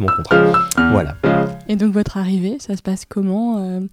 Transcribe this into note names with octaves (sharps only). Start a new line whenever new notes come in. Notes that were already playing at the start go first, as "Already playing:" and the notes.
E6
C#3 F3 G#3 F6
E6
E2 F6
C#3 F3 G#3